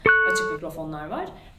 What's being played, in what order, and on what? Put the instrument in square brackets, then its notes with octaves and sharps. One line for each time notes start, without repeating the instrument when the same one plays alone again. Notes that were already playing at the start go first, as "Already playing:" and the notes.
[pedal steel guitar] A4 C#6 F#6